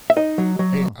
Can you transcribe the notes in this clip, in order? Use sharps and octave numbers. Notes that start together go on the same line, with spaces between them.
E5
D#4 D#5
F#3
F#3